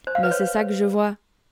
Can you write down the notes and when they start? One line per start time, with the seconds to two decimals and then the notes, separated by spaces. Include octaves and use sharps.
0.07 C5
0.15 F5
0.23 B4
0.31 C#5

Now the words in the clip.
bah c'est ça que je vois